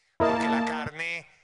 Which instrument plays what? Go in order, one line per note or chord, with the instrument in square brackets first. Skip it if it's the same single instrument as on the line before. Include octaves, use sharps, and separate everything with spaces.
[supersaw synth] A#3 A5 [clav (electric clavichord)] E4 A#4 D#5